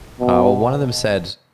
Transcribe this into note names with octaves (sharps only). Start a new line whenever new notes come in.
B2